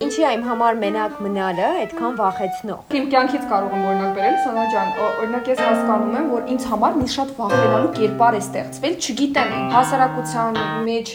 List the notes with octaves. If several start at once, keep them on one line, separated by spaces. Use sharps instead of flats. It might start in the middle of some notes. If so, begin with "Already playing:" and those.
A4
C#5
B4
D#4
D4
G#5
A#5
E5
E4
A#4
F#5
B3
G4
G5
A5
A#4
A#3 C4 A4 D#5
A#2 B3 C#4 D4 F4 C5
C3
A3
C3
D#3
D#3